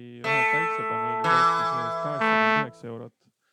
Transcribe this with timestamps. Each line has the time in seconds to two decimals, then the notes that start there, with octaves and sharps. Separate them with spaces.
0.24 A3
1.24 E3
2.20 A3